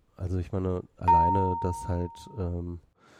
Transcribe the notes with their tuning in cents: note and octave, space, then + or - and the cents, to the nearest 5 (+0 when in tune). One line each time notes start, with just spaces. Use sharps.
A#5 -20